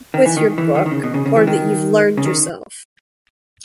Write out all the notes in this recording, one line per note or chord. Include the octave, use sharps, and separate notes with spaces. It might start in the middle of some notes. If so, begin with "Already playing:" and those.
D#3
E3
D#3
E3
D#3
D#3
C#3
B2
C#3
C#3
E3
D#3
C#3
D#3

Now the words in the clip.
with your book or that you've learned yourself?